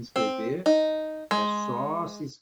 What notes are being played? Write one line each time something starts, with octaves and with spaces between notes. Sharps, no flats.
C4
D#4
G#3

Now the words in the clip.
inscrever, é só se